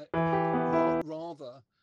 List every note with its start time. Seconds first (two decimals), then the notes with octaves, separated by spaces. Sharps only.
0.14 E3
0.33 G4
0.53 B3
0.73 E4